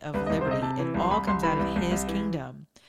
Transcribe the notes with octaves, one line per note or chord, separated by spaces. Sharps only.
C2 B4
D#5
C2
C5
C3
D#5
C3 A5
E3
C2
C6
C2 B5
C2 C6
E3 B5
C2
C2
C2
E3